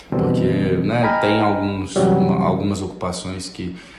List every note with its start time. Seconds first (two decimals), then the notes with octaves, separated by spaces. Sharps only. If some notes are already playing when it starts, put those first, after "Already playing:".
0.12 D#2 B2 D3 E3 G3 C4
1.02 D#5 G5 G#5 A#5 B5 F6
1.96 F#2 C3 E3 F#3 G3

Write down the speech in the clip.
porque né, tem alguns, algumas ocupações que